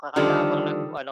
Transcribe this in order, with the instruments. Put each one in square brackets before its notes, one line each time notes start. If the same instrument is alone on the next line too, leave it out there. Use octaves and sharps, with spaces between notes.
[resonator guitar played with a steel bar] D3 D#3 F3 G3 A4